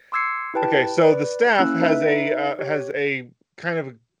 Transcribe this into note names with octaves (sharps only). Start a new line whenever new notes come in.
C6 D6 E6 G#6 C7 C#7
E4 G4 B4 G5 A5
B4 D5
A#3 C#4 E4 E6 F#6
D#4 B4 E5
G4 C#5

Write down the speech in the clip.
Okay, so the staff has a uh, has a kind of